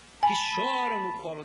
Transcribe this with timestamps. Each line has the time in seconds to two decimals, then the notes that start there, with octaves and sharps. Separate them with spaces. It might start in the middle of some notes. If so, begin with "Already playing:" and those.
0.23 G#5 A5 B5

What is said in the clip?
que choram no colo